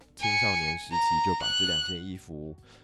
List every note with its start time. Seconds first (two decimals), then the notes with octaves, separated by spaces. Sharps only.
0.20 G#5 C#7
0.91 A#5
1.42 F#6